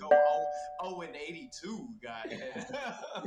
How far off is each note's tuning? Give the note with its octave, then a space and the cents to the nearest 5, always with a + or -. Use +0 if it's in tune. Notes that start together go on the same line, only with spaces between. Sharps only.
D5 +0 F#5 +0